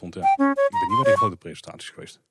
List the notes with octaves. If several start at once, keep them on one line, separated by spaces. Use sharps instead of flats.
G5
C#4
C#5
A#5
C6
C#5
C#6